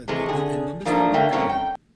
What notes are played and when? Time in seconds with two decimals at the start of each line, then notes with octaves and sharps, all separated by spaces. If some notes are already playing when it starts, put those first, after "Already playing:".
0.08 C3 E3 G#3 A3
0.28 D3 G#4
0.85 G#2 F3 A3 A#3 D4
1.14 D3 A3 A#3 E5 G5
1.32 G3 A3 A#3 C4 C#4 F#4
1.49 G5